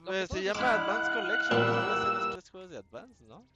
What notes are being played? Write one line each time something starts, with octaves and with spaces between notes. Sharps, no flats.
G#3 E4 F5 F#5 D6 F#6
A#2 G3 A#3 B3 E6